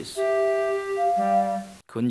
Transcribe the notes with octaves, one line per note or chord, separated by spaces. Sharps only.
G4 E5
F5
G3